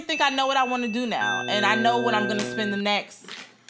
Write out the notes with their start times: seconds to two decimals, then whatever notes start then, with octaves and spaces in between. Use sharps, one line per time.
0.12 E7
1.21 B2 G6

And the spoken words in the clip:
think I know what I want to do now, and I know what I'm going to spend the next